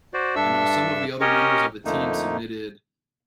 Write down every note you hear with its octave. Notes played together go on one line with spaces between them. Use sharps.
F#4 C5 D5
G2 D4 A4 E5 E6
C#4 G4 A#4 C#5 D#5
F2 D3 A3 A#3 D#4